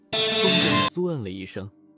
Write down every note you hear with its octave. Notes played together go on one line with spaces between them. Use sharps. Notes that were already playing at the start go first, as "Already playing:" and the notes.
A3
A3
D3
G2
C5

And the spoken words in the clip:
风正苏嗯了一声